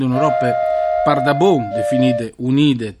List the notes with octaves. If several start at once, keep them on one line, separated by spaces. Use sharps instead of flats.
D#5 F5
D5